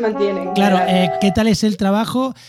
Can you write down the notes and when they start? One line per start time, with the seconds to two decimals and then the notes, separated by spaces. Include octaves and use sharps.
0.13 C#4
0.45 G4 F#5
0.78 E5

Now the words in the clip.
Claro, eh, ¿qué tal es el trabajo?